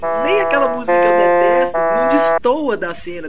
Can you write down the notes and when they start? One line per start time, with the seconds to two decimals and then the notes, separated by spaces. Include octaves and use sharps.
0.03 E3
0.88 F3
1.74 E3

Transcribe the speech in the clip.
nem aquela música que eu detesto não destoa da cena.